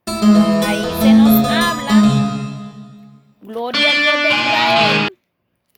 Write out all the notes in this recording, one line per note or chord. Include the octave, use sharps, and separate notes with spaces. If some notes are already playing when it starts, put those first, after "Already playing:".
E4
G#3
E3
B4
E2
A3
C#3
B3
B5
G#3
C#3
D4
A#2 G#5
D#3 G#3